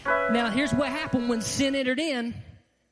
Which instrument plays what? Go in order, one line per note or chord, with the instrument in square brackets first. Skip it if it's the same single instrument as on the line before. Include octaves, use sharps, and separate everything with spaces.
[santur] C#4 B4 E5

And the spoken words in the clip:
Now here's what happened when sin entered in.